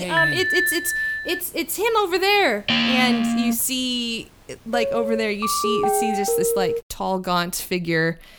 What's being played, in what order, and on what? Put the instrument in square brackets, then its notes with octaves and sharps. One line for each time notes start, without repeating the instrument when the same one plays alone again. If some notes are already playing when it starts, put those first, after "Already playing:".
[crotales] A6
[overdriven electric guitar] A#3 G5
[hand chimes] C#5
D6
G#4
G5
A#4